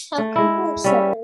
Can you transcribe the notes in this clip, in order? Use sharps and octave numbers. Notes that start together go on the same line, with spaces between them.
A3
G#3 E4
G3 C#4 E5